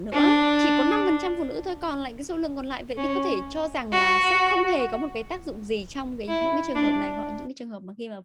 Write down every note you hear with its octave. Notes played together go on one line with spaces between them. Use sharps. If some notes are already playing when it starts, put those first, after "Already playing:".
D4
C#4
F#4
E4
D4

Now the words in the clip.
nữa chỉ có 5% phụ nữ thôi còn lại cái số lượng còn lại vậy thì có thể cho rằng là sách không hề có một cái tác dụng gì trong cái những cái trường hợp này hoặc những cái trường hợp mà khi mà